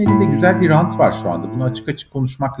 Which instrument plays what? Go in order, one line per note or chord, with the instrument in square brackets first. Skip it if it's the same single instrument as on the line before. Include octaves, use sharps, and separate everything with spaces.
[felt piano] A2 B5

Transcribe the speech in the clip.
elinde güzel bir rant var şu anda. Bunu açık açık konuşmak